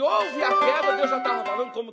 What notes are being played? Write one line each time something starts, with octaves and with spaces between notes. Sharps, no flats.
D4 C5
G4
D5
D4 C5
D5
G4
F#5
C4 F#5
E4 G4
C4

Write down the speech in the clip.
houve a queda, Deus já estava falando como